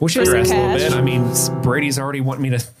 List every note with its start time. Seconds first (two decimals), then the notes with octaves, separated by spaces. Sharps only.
0.20 E2 F#3
0.84 C3 E3